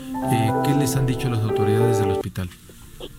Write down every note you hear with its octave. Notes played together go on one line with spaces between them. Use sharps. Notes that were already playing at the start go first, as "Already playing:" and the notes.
Already playing: C4
A5
C3 E5 G5
B4
E3 A4
B2
B2
A3 G4
D4 A4